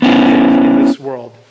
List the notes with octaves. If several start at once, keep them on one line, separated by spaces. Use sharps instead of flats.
B3 C#4 E4